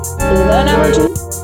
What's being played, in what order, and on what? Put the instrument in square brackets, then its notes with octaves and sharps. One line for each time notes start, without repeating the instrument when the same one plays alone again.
[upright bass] C2 D#3 [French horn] G3 [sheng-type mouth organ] C#4 A5
[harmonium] A3 A4 A#4 [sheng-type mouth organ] G#5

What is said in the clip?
the number two,